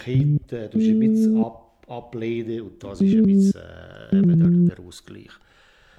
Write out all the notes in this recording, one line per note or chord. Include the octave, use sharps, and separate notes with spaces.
C3
D3
A3
G3
A3
G3
G3
F3
E3
F3